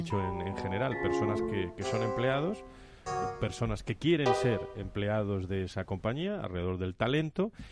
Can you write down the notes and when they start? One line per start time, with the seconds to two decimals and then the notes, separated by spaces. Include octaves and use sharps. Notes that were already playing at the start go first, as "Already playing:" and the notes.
0.10 G3 A#5 B5
0.50 B2
0.91 C#3 F4 A6 B6
1.24 A3
1.81 C4 E4 G4 E5 F#5
3.06 A#3 F#4 C#5 D#5
4.26 G4 B4 D#5